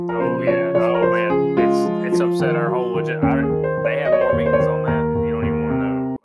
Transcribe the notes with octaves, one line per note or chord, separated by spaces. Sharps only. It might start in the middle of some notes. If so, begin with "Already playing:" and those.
Already playing: F3
A#4
C#3 C5
F3 C#5
F3 C#5
A#4
F3 C5
C#3 G#4
G#3 F4
F3
F3
D#3
F#3
D#3
D#2 C#4
G#4
D#3
C5
D#3
C#5
F#3 D#5
C#5
C5
D#2 C#5
C5
C#5
D#3 C5
D#2 A#4
D#2
D#2
C3